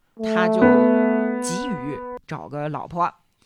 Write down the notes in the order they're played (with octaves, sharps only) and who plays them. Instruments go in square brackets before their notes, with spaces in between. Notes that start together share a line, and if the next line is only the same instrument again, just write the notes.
[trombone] A3
[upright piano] B3